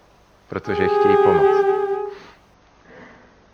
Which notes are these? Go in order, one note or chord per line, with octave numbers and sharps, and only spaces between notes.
G4 G#4